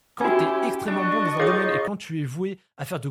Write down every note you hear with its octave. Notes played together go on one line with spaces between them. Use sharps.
C#4 E4 F#4 G4 G#5
D4 D#5 C#6
D#4 F4 G#4 C#5 D#6